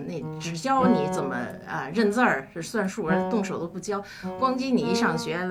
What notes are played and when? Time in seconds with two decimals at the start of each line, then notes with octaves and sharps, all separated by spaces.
0.22 D#3
0.79 F#3
1.95 G#3
3.08 F#3
4.23 F#3
4.81 A#3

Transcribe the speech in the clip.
那只教你怎么啊认字儿、是算数，人动手都不教。光叽你一上学